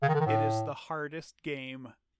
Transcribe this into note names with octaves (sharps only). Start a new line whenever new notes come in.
C#3
D#3
D3
D#3
A2